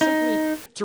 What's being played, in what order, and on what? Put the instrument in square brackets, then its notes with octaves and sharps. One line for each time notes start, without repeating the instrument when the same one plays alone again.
[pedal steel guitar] D#4